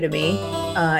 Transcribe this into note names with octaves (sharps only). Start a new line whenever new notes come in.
C#4
G2 D4
E3
E4
E3